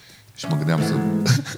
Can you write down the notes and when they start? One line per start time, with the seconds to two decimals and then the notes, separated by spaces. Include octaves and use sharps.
0.44 E2 C#4
0.78 G#2 E3 G#3 A3 B3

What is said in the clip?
Și mă gândeam să